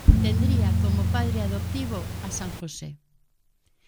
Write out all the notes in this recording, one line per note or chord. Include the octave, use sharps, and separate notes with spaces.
F2 A2